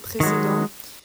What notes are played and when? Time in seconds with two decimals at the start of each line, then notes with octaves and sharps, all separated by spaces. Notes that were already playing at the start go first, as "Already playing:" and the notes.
0.20 D#3
0.23 F#3
0.26 G#3